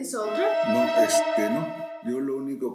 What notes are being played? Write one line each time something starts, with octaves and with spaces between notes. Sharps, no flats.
D#4 E5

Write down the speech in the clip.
hizo otro? No, este, no. Yo lo único,